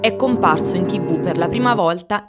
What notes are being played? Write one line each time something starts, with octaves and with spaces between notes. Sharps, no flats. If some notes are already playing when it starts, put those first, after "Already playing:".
Already playing: G2
G2 A#2
G#2 C3
D#3
A#2 C#3
G#2 C3
G2 A#2
A#2 C#3
C3 D#3
C#3 F3
D#3 G3
C#3 F3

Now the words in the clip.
è comparso in tv per la prima volta